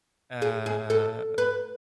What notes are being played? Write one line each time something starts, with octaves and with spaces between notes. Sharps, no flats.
G#4
G#4
A4
B4